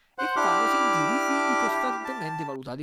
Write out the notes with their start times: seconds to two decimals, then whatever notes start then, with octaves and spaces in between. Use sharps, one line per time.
0.18 C5 F#5
0.36 D4 E4 G4 D6 F6
1.71 G4
2.05 A5